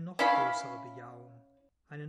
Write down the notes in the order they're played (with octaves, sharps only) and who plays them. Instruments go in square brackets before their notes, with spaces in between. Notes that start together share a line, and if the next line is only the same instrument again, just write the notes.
[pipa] C#4 E4 F5 B5